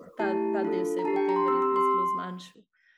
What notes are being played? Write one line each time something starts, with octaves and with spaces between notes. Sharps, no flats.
A3 E4 G4 A5
D4 F4 A4
A#5
D4 G4 A5
G5
A#5
C6
C4 G4 E6
E6
C6